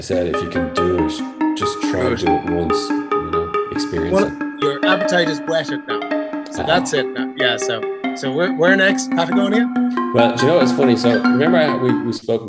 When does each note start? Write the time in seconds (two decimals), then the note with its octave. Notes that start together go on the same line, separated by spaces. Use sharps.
0.13 C4
0.34 G#4 D5
0.55 C4 C5
0.77 G#4 D5
0.98 D#4
1.19 C4
1.41 D#4
1.62 G#4
1.83 D4
2.05 D4
2.26 D4 G5
2.47 D4
2.70 G#4
2.90 D4
3.12 G#4
3.33 G#4
3.54 G#4
3.76 D4
3.98 D4
4.19 D4
4.41 D4
4.62 G#4
4.83 D4 D#5
4.92 D5
5.01 D4 D#5
5.26 D4
5.47 D4
5.69 D4
5.90 G#4
6.02 F5
6.11 D4 D#5
6.33 D4
6.54 D4
6.76 C4
6.97 G4
7.18 C4
7.40 G4 D#5
7.62 G4
7.83 G4
8.04 C4 F5
8.25 C4
8.48 C4
8.68 C4
8.89 C4
9.12 C4
9.32 B3
9.54 B3
9.76 B3
9.97 F4
10.18 B3 G#5
10.39 F4 G6
10.61 B3
10.83 B3
11.04 B3
11.14 G6
11.24 B3 F6
11.47 B3
11.68 F4
11.89 D4